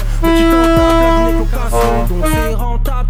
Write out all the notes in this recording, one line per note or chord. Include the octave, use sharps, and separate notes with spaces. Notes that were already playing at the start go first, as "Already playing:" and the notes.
E4
A#2
D#4